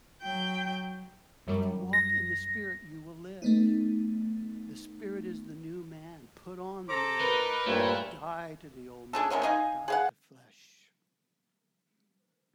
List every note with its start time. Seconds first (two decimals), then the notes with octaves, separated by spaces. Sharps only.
0.23 F#3 G5
1.47 F#2 F#3 G3
1.93 A#6
3.42 A3 B3 D#4
6.89 A4 C5 A#5 D6
7.20 D#4 A#4 B4
7.66 G2 A#2 A3 E4 C5 C#5
9.13 C#4 D4 G#4 A4
9.30 C3 G#3 A#3 C#4
9.43 D#4 D#5 F5 G#5
9.88 G#4 F5 F#5